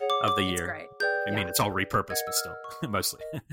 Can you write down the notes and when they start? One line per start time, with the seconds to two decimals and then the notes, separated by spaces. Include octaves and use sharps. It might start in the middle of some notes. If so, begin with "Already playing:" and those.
Already playing: G#4 C#5 F#5
0.10 D6
0.28 D6
1.00 G#4 B4 D5 G5 G6
2.10 A#4 D#5 F#5 G#6
2.27 E6
2.37 F6
2.64 C#6
3.18 A#4 D#5